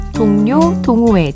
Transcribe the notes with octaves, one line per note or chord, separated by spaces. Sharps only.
D3
F#3